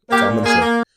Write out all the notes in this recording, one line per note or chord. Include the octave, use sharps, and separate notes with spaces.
A#3 G4
A#2
A#3 G#4
A#3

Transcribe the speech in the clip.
That's all I'm gonna say.